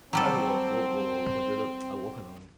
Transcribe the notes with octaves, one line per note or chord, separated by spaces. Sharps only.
F#3 G3 C4 A4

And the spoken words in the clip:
但是我我我我我觉得呃我可能